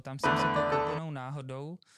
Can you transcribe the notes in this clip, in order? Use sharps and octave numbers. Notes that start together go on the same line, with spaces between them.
E2 D3 A3 B4
B4
D5
A4